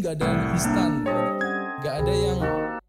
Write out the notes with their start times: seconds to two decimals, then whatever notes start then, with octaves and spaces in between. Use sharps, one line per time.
0.21 C2 A2
0.64 A#3 D4 A4 A#4
1.06 G3 C4 C#5 D#5 A5
1.41 C#4 F#5 G#6
1.98 D2 C3 G3 G#4
2.40 D#3 A#3 F#4 A4